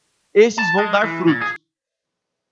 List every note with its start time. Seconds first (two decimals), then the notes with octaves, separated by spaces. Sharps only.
0.58 A5
0.78 G#3
1.04 E3
1.28 A#2
1.41 G#4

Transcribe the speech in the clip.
Esses vão dar frutos.